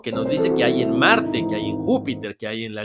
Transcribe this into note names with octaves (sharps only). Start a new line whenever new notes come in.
C2 C5
C5
C3 E3 A4
F#4
C2 E4
E4
C3 E3
E4
G#1 E4
D#4
G#2 E3 D#4
E4
G#1
G#2 E3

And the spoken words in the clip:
Que nos dice que hay en Marte, que hay en Júpiter, que hay en la